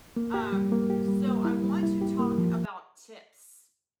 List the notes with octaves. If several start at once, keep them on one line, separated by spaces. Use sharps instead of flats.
A#3
G4
G3
A#3
G4
G3
A#3
E4
G3
E4
G4
A#3
F3